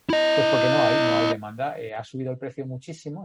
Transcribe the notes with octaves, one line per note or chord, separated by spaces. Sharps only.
E4 D#5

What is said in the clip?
Pues porque no hay, no hay demanda. Eh, ha subido el precio muchísimo.